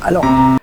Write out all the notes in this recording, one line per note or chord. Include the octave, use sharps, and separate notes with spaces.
C3 A#5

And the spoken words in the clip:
Alors,